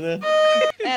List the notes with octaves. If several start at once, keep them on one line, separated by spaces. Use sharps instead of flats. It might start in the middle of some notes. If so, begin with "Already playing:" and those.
D#5